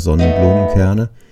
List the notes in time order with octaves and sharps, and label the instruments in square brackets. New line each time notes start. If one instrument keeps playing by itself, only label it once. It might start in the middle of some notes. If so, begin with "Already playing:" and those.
[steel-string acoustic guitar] A3 B3 D#4